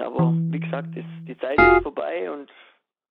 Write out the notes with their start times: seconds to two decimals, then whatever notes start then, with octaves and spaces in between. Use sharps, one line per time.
0.19 E3
1.58 F1 F4 F#4 G#4 F5